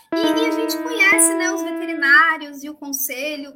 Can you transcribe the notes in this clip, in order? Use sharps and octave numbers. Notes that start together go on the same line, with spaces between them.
E4
D#4
E4
E4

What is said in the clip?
E, e, a gente conhece né, os veterinários e o conselho.